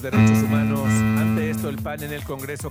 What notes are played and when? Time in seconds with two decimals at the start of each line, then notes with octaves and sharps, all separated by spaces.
0.13 A2
0.48 A2
0.82 A2